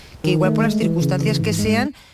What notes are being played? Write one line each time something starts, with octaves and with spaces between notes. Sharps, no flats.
D#3
A3
G#3
E3
C#3
E3
G#2
G#3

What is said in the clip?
que igual por las circunstancias que sean,